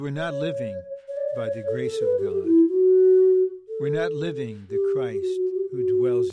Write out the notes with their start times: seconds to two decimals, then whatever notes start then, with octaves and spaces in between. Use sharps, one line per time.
0.16 C#5
1.08 C#5
1.17 D5
1.27 D5
1.34 C#5
1.51 C#5
1.67 A4
1.83 A4
2.01 B4
2.18 G4
2.25 A4
2.32 G4
2.44 E4
2.69 F#4
3.69 A4
4.70 G4
5.13 G4
5.21 F#4
5.37 F#4
5.54 G4
5.71 F#4